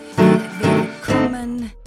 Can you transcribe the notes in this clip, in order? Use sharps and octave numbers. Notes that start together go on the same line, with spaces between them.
C3 D#3 F#3 A3 D4
C3 D#3 F#3 A3 D4
D3 A3 C4 D#4